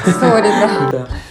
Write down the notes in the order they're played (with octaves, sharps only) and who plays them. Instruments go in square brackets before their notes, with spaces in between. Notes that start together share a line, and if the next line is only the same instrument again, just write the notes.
[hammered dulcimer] A2 D3 C#6
G2 G#4 G5 A5
G3 G5 A#5
G4 A5 B5
C4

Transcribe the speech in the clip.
Сори, да.